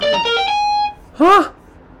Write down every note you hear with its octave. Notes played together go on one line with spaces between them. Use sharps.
D5
A#5
A#4
G5
G#5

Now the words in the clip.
嗯。哈？